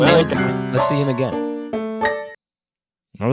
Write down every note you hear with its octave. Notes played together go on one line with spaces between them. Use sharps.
F2 G#3 C6 G#6
C3 G3 F#4 F#6 C7
C#5 D5 E5 A5 A#5 C6
A#3 D4
A3
A4 D5 A#6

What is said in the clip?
Well, nails again. Let's see him again. Oh,